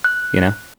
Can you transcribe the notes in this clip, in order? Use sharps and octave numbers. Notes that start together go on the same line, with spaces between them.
F#6